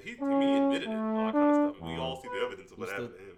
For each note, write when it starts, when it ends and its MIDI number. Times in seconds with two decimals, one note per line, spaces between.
0.21 0.75 61
0.86 1.29 57
1.33 1.66 62
1.79 2.11 40
2.26 2.49 71